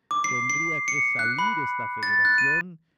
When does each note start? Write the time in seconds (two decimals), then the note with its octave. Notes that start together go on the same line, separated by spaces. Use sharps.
0.11 D6
0.24 C7
0.50 C7
0.88 C#7
1.19 F#6
1.39 B5
2.03 A6
2.25 F#6
2.38 D#7